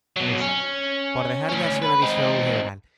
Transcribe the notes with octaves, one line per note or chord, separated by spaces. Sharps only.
B2 F#3
C#4
D2 C#4
B4
C4 D#4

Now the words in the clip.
eso. Por dejar ya así una visión general.